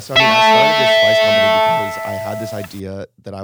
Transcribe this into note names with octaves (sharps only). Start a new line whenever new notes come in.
E5 A5